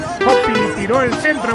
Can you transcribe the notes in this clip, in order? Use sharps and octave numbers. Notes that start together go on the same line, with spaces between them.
G4
B4
A4
B4